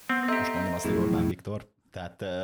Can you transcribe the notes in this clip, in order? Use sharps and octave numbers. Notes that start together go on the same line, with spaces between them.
B3 C4
C4 G4 A4 D#5 E5 A#5
B1 F2 A2 E4 G#4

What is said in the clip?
Most mondjam azt, hogy Orbán Viktor, tehát,